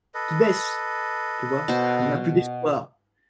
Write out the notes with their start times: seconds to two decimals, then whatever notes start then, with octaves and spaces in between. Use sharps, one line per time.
0.14 A4 B4 D#5
1.68 B2 C5